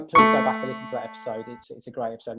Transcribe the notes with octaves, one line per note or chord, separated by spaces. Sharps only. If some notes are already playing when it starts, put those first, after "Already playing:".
A3 C#6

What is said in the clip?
please go back and listen to that episode. It's it's a great episode.